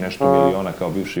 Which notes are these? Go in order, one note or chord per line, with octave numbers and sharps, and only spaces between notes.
C#3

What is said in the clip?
nešto miliona kao bivša